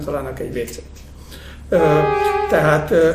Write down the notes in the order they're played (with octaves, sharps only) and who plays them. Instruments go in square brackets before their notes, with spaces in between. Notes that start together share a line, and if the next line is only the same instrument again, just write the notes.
[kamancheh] G4 G#4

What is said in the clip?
találnak egy vécét. Tehát,